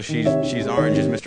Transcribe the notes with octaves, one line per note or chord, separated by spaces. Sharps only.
D#3
C3 C#5 E5
C3
G#3
D#3 C#5
C3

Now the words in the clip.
she's she's orange as Mr.